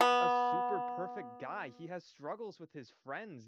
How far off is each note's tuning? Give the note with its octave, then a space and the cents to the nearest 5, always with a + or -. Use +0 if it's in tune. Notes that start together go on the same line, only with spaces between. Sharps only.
B3 -15